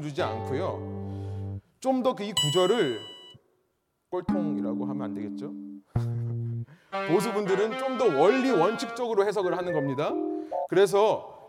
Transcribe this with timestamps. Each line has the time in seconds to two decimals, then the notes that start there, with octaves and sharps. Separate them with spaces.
0.19 G2 G4 A4 C#5
2.37 B5
4.29 G#3 A#3 D4
5.96 A#2
6.93 G3
7.46 B2
7.70 C4
8.03 C#4
8.27 F#4
8.48 A#3
9.42 F#4 G6
9.67 C5 A6
9.87 B5
10.08 D#4 F4 G4 F5
10.51 C5 C#5 D#5 F5 F#5 A5